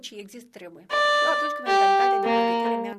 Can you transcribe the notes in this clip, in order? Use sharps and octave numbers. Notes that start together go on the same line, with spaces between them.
D5
G4
A#3